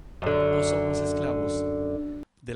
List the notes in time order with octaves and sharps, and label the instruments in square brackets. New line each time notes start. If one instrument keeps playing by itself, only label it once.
[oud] F#2 D3